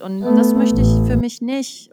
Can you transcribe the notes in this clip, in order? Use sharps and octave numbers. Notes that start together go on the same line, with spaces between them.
A3 B3
A1